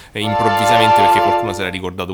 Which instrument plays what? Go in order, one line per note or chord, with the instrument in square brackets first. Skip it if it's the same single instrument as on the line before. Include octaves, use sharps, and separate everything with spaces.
[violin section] F4 A4 D5 F5 A5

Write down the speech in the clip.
eh, improvvisamente perché qualcuno si era ricordato